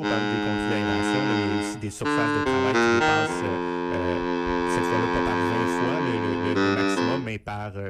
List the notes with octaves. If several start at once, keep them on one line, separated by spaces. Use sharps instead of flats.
G#2
D3
C3
A#2
D#3
F2
G2
G2
F2